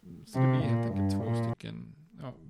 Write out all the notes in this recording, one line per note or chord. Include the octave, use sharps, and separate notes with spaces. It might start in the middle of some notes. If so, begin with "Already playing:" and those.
C3
A#2
G2
A#2